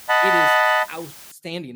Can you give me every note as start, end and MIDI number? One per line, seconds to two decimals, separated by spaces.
0.09 0.82 75
0.09 0.82 78
0.09 0.82 81
0.09 0.82 83